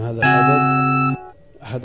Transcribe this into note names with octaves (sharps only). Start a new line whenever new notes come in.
C#3 C4 F#4 E5 G#5 E6